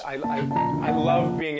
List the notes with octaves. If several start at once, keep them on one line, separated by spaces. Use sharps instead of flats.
A#3 A5
C#3
A5
F3 A#5
D2
A#3 F#5
C#3
F#5
F3